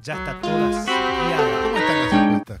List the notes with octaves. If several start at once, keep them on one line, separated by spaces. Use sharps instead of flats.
F#3
G#3 F4
C4 F#4 G4 B5
A4
D#4 B4 C#5 A#5
G#3 D4 G5